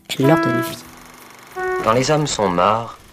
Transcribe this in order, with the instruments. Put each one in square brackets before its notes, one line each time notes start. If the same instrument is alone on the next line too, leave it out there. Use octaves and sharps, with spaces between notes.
[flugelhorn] E4
F#4